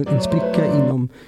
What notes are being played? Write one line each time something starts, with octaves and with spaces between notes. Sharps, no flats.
F#3 D5
C#5
A3
C5
A3 B4
F#3 D5
D3 D5